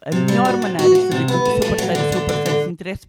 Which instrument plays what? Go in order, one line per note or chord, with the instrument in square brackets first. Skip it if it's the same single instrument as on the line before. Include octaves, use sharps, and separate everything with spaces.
[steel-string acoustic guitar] C3
G3
F#4
C3
F#4
F#4
C3
B3
A3
A3
F#3
D3
D3
D3
D3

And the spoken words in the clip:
A melhor maneira de fazer com que o seu parceiro, a sua parceira se interesse